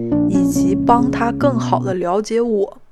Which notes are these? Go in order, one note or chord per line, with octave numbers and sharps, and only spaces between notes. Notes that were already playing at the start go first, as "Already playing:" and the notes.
Already playing: A#2
A#1 D4
C#4
C#2 C#4
C#3
B2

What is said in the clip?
以及帮她更好的了解我。